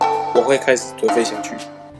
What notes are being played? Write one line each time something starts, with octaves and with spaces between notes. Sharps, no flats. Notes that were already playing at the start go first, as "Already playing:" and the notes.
A4 G5 A5
E5
D4 D#4 F5